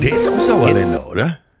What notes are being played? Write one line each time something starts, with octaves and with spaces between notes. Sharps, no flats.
E2 A#4
G4
E2 F4
E2 F4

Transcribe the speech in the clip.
Der ist auch Sauerländer, Jetzt- oder?